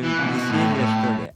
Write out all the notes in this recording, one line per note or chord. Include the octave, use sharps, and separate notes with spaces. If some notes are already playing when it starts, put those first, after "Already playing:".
E3
C3
B2
A2
A2